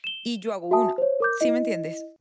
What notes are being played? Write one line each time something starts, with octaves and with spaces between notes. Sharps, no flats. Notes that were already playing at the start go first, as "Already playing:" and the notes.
E7 G7
F#4 E5 G#5 A5 D#6
C5 C#5
A#4 D6 G6
E4 D#5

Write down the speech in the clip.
y yo hago una. ¿Sí me entiendes?